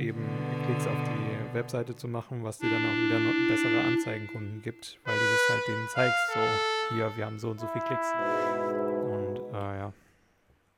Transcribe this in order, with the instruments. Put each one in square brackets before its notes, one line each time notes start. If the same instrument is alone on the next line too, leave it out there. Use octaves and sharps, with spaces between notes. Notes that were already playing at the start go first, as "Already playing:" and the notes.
[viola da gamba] B2 D3
[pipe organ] D4 [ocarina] E4
[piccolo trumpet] B4
F5
A4
[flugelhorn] E4
[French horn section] G#2 B2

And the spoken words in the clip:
eben Klicks auf die Webseite zu machen, was dir dann auch wieder bessere Anzeigenkunden gibt, weil du das halt denen zeigst, so hier, wir haben so und so viel Klicks. Und äh, ja.